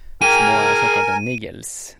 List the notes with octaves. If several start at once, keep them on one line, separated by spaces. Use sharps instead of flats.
G#4 A#4 G5 G#5 D#7